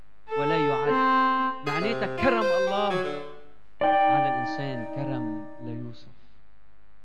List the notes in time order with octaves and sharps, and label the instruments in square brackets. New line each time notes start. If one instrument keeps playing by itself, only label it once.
[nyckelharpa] A4
C4
[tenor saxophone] G#4
C3
F4
C5
G4
F#3
D3
[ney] D#4 [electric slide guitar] D5 G5